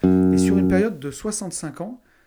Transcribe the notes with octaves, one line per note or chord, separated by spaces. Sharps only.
F#2